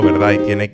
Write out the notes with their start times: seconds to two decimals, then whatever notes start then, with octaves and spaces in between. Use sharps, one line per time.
0.02 D#4 G4
0.20 C5
0.39 G4